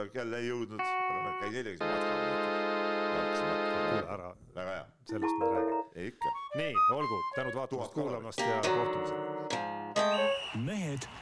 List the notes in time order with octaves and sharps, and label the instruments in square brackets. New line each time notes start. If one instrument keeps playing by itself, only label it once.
[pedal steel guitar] F#4
[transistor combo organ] G#3 D#4 F4 A4 C5 D#5
[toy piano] E4
E4 G#4 F#5 A5 A#5 C#6
A#4 B4 D5 F5 A#5
E4 A4 C#5 F5
E5 A#5
[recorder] A#5
C#6
D5
D#6
C6
C#5
[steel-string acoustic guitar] A#3 G4
D3 D#3 F#3
G#2 F3
[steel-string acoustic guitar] G#3 A3 G5 [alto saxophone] D#5
[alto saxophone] C#5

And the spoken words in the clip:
ajal jälle ei jõudnud, aga käin käisin matkal näiteks, jalgsi matka. Ah, kuule ära, sellest me ei räägi. ei ikka. nii, olgu, tänud vaatamast, kuulamast ja kohtumiseni. mehed